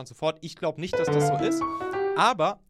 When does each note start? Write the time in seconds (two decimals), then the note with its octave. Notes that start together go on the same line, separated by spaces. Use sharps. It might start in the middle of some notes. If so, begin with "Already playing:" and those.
0.93 B4
1.07 D3
1.21 F5
1.39 E4
1.61 C#6
1.80 F#4
1.93 G4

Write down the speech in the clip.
und so fort. Ich glaube nicht, dass das so ist. Aber